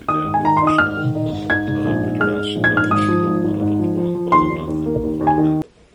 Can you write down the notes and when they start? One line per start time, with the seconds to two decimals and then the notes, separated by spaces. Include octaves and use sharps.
0.08 D#3 D#6
0.25 G#2
0.34 G#5
0.43 D#3 A#5
0.57 C6
0.62 D#4
0.67 D#6
0.78 G#2 F6
0.97 D#3
1.15 D#4
1.32 G#2
1.50 G#2 G#6
1.67 G#2
1.85 A#1
2.03 G#2
2.20 G#3 F6
2.38 G#2
2.56 A#1
2.64 G#6
2.73 G#2 F6
2.90 G#1 D#6
3.08 F3
3.27 G#1
3.44 G#1
3.61 G#2
3.79 F3
3.97 F3
4.15 F3
4.32 D#2 C6
4.50 D#2
4.68 D#2
4.86 A#3
5.03 D#2
5.21 D#2
5.27 G#5
5.38 D#3